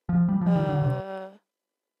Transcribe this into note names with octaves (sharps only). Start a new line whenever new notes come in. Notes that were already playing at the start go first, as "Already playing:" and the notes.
F3
G3
F3
D#3
D3
C3